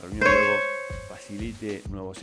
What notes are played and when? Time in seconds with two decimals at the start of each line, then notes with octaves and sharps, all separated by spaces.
0.21 C5 C#5